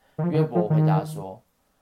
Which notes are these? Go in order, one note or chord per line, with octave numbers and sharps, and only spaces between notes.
D#3
F3
D3
D#3
F3
D#3